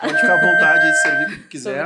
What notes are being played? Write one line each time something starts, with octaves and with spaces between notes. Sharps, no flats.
D#5 F5 G6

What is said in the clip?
Pode ficar à vontade aí de servir o que quiser.